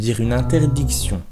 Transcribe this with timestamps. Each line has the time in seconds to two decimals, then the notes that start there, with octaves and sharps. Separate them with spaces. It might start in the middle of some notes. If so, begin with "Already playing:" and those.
0.24 C#2
0.40 B2
0.77 C2
1.01 F1